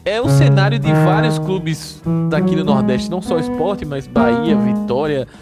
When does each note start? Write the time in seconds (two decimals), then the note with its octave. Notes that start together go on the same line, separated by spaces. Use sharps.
0.25 C#3
0.85 D#3
2.06 E3
2.37 F#3
2.66 G#3
3.26 B3
4.16 A#3
4.48 G#3